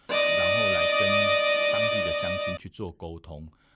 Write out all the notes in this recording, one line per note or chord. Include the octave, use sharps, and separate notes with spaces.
D5 D#5